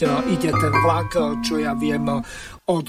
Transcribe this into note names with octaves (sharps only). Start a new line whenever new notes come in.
B3 C4
G#2 D6 D#6 C7
B5 C#6 G6 C7 D7
A#3